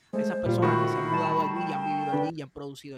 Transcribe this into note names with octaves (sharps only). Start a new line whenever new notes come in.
G#3 A3 C5
A#2 G3 F4
D#3 A3 F#4 B5
G3 A5 E7
G5
D3 D4 B4